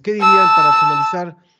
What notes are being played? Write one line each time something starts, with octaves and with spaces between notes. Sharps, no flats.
A5 E6